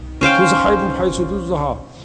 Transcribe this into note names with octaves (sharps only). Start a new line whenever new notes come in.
C#4 C5 F5 G5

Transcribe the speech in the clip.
同时还不排除就是说哈，